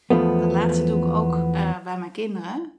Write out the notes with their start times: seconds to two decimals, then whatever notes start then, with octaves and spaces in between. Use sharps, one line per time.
0.10 E2 F3 A3 B3